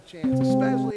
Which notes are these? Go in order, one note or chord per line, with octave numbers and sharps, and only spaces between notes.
C4
C3
C4
G#3